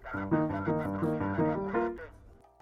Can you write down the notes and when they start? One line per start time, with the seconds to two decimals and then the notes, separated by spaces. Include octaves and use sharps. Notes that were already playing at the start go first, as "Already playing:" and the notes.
0.14 G2
0.31 D#3 A#3 D#4
0.49 G2
0.67 D#3 A#3 D#4
0.84 G2
1.02 D#3 A#3 D#4
1.20 G2
1.38 D#3 A#3 D#4
1.55 G3
1.73 A#3 F4 A#4